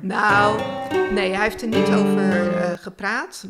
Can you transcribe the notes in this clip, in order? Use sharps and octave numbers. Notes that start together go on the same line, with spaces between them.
E2 A#2 C#3
C4
D#4 F#4
D3 G3 G#4
F3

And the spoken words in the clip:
Nou, Nee, hij heeft er niet over uh, gepraat.